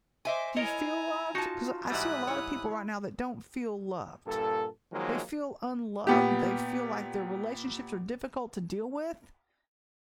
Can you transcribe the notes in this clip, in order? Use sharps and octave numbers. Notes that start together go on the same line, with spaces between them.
C5 D#5 E5 G#5 D6
E4 A#4 C#5 D#5 G#5 A#5
D#4 F4 F#4 A5
G#2 E3 G3 E5 D#6 F#6
E4 C#5
G2 A#2 A4
D#3 F3 F#3 G#3 A#3
A#2 B3 G4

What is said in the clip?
Do you feel loved? Because I see a lot of people right now that don't feel loved. They feel unloved. They feel like their relationships are difficult to deal with.